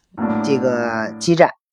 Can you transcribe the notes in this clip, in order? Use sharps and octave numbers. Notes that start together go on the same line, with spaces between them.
A2 F#3 A#3 D4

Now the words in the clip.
这个激战，